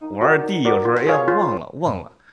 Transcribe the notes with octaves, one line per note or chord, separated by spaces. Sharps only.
D#4
F#4 A#4 D5
D#4
F#4 A#4 D5
F4
G#4 C#5 F5
F4